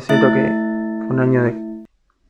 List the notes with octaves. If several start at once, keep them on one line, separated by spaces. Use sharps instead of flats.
A3 E4 E5 A6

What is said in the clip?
siento que fue un año de,